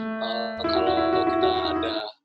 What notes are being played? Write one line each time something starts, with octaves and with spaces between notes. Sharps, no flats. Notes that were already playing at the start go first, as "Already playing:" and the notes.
Already playing: A3
E4
F#4
F#4
E4
F#4
E4
F#4
E4
D#4
E4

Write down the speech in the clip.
uh, kalau kita ada